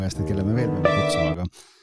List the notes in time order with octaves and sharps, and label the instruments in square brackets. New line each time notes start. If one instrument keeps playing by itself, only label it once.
[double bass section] D#2
D3 D#3 B3
[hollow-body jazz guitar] D5 [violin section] E5 D6